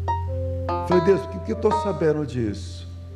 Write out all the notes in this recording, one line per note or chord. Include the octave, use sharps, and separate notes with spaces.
A#5
F3
E4
D#4